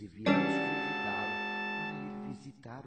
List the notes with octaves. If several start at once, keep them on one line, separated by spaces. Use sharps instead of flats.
E3 G3 G#3 C#4 D4 F#4 C#5 A5